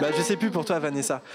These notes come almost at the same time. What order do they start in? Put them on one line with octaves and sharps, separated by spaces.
G4 C#4 A#4